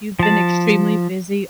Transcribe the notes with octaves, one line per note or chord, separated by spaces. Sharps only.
F3 A5